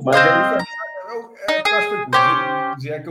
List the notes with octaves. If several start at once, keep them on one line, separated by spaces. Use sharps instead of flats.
C4 C5 D#5 F5
A#5
D#4
G#4
C#4 G4 C5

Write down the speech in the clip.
voto. Aí... Fernandes é, é porque eu acho que foi curto. Que é